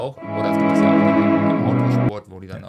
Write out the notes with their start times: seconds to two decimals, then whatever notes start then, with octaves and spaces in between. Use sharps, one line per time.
0.19 G#2 E3 G#3 C#4 E4
1.64 B2 G3 A#3 C#4 E4